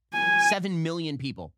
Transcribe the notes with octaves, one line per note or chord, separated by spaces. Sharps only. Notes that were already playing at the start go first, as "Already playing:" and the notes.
G#5